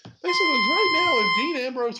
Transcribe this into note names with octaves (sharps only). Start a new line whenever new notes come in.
C6